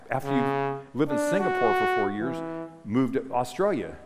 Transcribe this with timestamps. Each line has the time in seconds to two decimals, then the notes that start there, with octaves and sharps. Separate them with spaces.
0.22 C#3
1.08 D4
1.40 F#4
2.20 E3